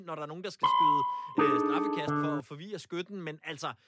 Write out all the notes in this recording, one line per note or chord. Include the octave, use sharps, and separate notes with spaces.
B5 C6
D4 D#4 G#4 A4
D3